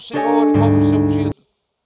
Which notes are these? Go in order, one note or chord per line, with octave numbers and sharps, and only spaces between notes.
D4 G4 A4 C#5 D#5 G#5
D2 G#2 G3